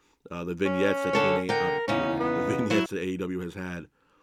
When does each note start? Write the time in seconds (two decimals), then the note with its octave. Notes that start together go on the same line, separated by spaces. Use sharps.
0.65 C#4
1.13 D3 A4 C#5
1.49 D3 A#4 G5
1.88 E2 C#3 C#4 D#4
2.20 B3
2.70 F#3 E4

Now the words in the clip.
uh, the vignettes that TNA, um, TNA, the vignettes that AEW has had